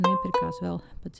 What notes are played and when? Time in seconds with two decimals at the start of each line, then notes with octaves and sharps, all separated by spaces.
0.04 C5
0.34 B4